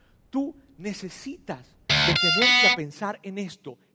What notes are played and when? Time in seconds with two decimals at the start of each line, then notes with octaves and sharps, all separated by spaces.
1.90 D2
2.16 F5
2.42 B3